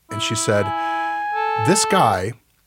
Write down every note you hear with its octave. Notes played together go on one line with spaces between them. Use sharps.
E4
G#5
A4